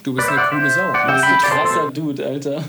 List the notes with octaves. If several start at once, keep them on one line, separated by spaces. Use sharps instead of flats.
B4 D5
C5 E5
D5 F#5
C5 E5
D5 F#5
E5 G5
G5 B5
D5
A4 C5
A4 C5